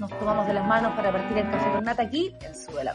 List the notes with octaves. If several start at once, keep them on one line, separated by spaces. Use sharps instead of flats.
G2 D5
E3
E3
E3
B3
B3
G3
A2
C#3 E5
D5